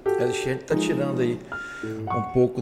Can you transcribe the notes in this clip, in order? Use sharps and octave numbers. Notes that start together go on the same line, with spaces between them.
F#4 G4 A4
F3 G#3 D#4
F6
A2
F#5 C#6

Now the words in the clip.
a gente está tirando aí um pouco